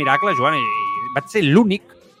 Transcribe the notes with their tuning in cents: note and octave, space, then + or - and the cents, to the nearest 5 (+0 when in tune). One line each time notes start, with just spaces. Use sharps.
C#6 +15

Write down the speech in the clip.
miracle, Joan? I, i vaig ser l'únic,